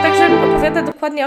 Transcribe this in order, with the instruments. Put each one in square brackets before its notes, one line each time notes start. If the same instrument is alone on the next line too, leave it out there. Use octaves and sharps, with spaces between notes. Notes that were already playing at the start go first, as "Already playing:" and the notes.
Already playing: [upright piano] G2 [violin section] G4
[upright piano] E3 A3 E4 A4